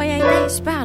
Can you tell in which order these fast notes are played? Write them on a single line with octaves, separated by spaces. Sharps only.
D4 C#5 B4 E5